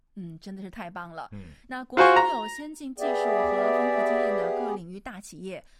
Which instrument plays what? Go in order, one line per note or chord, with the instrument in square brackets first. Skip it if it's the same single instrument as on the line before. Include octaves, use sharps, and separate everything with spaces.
[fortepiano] F4 F#4 C5 G#5 C#6
A#5
[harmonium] B3 G4 G#4 [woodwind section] D5 E5